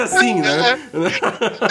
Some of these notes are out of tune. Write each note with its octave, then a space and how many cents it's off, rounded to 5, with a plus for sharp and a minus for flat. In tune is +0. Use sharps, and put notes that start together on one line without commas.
F#4 +0 F#5 +0